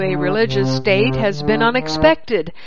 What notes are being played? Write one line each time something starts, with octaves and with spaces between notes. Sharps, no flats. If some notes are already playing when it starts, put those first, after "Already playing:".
Already playing: D3
C3
C3
D3
D#3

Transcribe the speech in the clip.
a religious state has been unexpected,